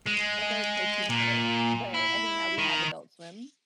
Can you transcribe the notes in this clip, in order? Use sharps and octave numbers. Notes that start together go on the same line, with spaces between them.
G#3
A#2
E4
D#3